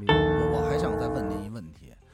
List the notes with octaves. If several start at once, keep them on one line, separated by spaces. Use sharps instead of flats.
A#1 D#2 A4